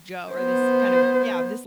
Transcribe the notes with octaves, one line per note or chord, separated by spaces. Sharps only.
B3 C5